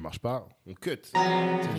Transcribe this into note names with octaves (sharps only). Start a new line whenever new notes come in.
E2 C3 F3 F#3 B3 A#5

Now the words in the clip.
marche pas, on cut. On